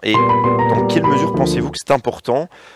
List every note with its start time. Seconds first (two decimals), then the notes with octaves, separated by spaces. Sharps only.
0.14 A#2 G3 B3 C6
0.29 B5
0.44 A#2 G3 B3 C6
0.59 A#5
0.73 A#2 G3 B3
1.04 A#2 G3 B3 B5
1.33 D2 D3 F3 A#3